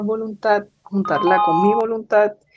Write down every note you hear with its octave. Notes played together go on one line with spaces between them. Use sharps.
D#6
C6
G#5
D#6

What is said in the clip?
voluntad, juntarla con mi voluntad